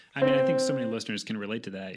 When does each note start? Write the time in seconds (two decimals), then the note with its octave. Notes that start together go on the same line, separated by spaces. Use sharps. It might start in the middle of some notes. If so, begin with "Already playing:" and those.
0.22 C4